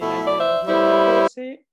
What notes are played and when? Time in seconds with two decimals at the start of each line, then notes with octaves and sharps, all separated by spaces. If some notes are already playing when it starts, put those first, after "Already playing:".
Already playing: B2 A3 E4
0.26 D5
0.37 C5 E5
0.67 A2 G3 B3 E4 C5 E5